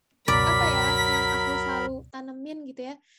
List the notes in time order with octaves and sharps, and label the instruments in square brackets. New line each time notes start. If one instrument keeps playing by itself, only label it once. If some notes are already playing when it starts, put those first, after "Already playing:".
[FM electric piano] C#2 F#2 B2 [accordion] F#3 A#4 B5 [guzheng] D5 [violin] B6